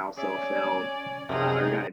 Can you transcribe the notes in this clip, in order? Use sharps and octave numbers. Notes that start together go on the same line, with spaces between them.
C#4 G#4 C#5 D5 E5
F#2 C3 F3 D#4 G#4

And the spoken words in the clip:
also failed uh, or got a